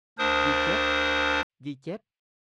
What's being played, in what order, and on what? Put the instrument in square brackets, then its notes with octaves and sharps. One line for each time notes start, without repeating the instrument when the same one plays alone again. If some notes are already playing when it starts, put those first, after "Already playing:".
[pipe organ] D2 D4 A#4 C5 D#6